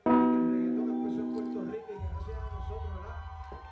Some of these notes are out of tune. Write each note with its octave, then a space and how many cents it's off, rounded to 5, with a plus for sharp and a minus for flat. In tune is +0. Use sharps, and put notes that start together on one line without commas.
B3 +0 D#4 +45 F#4 +40